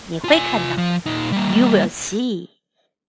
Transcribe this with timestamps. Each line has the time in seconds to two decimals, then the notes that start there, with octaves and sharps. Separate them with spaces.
0.24 F4 G#5
0.78 F3
1.06 A#2 D#4
1.32 G3 A#3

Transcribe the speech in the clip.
你会看到的。You will see.